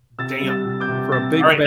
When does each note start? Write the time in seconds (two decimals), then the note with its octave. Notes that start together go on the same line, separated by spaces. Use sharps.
0.18 C3 E6 A6
0.42 G3
0.50 E6 A6
0.65 C3
0.80 D6 G6
0.89 C3
1.12 C3 E6 A6